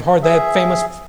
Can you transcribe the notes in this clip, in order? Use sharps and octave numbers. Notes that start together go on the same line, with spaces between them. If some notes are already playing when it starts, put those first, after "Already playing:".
G#4 E5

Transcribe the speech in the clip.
heard that famous